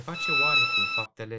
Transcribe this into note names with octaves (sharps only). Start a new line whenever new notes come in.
E6